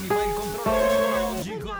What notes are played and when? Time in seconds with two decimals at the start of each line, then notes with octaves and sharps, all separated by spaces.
0.10 G#4
0.66 A3 C5 C#5